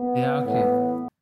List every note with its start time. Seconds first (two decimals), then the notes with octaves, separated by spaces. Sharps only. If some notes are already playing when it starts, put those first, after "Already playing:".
Already playing: B3
0.45 A2 E3 B3